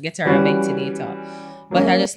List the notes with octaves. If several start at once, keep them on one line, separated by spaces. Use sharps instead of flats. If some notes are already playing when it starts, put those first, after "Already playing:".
E3 G3 C#4 F#4
F#3 A#3 C#4